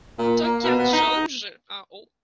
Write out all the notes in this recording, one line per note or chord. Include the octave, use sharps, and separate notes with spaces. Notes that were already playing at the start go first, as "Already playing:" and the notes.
A#2
A#3
B2
B3
D#4